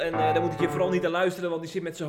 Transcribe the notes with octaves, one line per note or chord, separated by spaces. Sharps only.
A2
D3